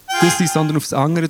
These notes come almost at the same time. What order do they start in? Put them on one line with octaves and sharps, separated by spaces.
G5 F4 G#4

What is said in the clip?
das, ein, sondern aufs andere.